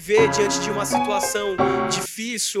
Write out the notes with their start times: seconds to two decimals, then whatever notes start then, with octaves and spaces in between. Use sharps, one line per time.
0.18 F2 C#3 B5
0.90 B3 C#5 G#5
1.23 C5
1.58 D2 C3 C#5 G5 C#6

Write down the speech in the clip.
vê diante de uma situação difícil,